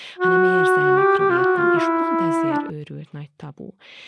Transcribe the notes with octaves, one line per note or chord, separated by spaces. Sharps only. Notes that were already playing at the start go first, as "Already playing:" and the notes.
F#4
G4
G4
F4
F#4
F4
E4
D4